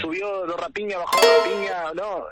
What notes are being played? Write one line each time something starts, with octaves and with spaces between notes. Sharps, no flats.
A#4 E5 C6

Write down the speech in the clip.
subió de rapiña, bajó de rapiña, no.